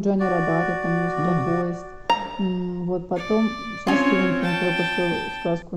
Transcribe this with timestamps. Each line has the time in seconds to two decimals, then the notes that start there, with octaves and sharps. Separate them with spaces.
0.20 F#4 D5
2.10 A#5
3.16 D5
3.87 C4 C#4 F4 C#5
4.42 G5 A5